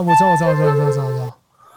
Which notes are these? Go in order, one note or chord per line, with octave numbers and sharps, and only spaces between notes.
A5
C5
A4